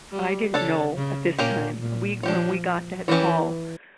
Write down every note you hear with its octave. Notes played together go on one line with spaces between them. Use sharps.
G3
C#3 D4 A4 C#5
C#3
A#2 A#3 C#4 G4 A#4
A#2
F3 D4 G4 C#5
E3 C#4 G4 A#4 C#5